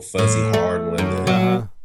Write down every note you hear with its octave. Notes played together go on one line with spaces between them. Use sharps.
A2
A3
F#2
F#3